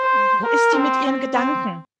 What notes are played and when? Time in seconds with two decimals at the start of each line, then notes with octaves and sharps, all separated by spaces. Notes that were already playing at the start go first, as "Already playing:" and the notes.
Already playing: C5
0.43 A#4
0.74 C4
1.04 C4
1.36 C4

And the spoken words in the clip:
Mhm. Wo ist die mit ihren Gedanken?